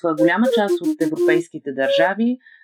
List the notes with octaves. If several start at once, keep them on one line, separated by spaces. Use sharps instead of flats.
C5
C5
A#4
F4
D#4
D#4
F4
C#5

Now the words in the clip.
голяма част от европейските държави